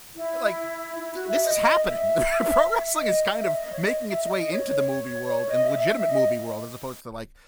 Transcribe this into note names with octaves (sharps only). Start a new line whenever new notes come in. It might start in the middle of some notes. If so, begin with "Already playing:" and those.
E4
E4
F#4
E5
D#5
D#5
E5
E5
D#5
D#5
E5
D#5
C#5
D#5
D#5
E5
D#5
D#5
C#5
C#5
C#5
D#5
E5
E5
D#5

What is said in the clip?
Like this is happening. Pro wrestling is kind of making its way into the movie world and legitimate movie world as opposed to like